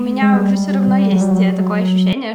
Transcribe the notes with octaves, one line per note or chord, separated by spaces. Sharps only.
G#3
G3
G3
F#3
G3
F#3